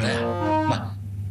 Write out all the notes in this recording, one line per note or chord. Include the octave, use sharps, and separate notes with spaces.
A#2
F3
D#4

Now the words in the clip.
れ？まあ、